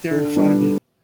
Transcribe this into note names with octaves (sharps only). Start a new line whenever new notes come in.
D3
G3 B3 D4
D3